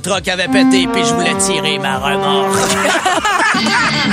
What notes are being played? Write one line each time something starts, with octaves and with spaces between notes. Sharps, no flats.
C4
A#3
G3
G3